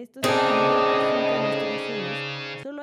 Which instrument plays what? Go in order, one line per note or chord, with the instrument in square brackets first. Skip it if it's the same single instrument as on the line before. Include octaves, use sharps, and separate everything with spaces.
[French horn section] A2 D#5 [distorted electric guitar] C#3 G#5 [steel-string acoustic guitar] C4 D4 [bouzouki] D#4 G#4